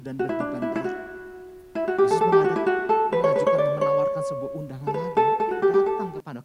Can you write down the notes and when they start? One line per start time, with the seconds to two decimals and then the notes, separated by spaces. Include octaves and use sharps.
0.19 F#4
0.29 E4
0.40 D4
0.62 E4
0.76 E4
0.84 F#4
1.75 E4
1.88 F#4
1.98 G4
2.11 A4
2.21 A4
2.32 G4
2.44 F#4
2.56 E4
2.66 F#4
2.89 A4
3.12 B4
3.24 C#5
3.36 B4
3.47 C#5
3.58 D5
3.81 C#5
4.87 A4
4.94 B4
5.17 A4
5.40 A4
5.51 F#4
5.62 G4
5.74 G4
5.86 A4